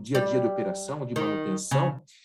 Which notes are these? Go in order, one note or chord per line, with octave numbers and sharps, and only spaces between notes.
G3
D#3
C#3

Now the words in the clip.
dia a dia de operação, de manutenção,